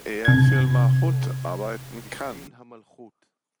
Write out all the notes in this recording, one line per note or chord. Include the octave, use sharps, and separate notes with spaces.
C3 G#6